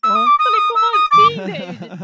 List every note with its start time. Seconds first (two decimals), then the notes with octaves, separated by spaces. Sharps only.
0.03 E6
0.15 D#6
0.26 D6
0.39 D#6
0.53 E6
0.57 D#6
0.75 E6
0.93 D#6
1.11 D6